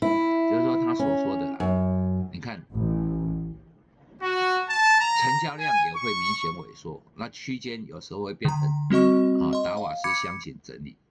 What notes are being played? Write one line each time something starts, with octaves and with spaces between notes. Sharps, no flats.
E4
C#4
F#2
A1
F#4
A5
A#5
G#5
C#6
D3 A#5
G3 C4 F#4 D#5 C#6
D#5 C6
F5
B5 D6 G#6 C#7